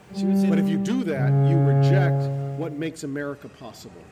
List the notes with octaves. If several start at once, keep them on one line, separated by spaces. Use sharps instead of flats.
G3
C#3